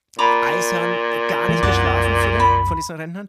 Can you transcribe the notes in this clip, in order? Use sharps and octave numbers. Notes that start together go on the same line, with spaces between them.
A#2 A#5 B5 D6
E3
C2 F#2 D5 F#5
B5